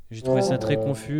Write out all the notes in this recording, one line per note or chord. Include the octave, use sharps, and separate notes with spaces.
C3
G3
F3
A2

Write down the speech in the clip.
J'ai trouvé ça très confus.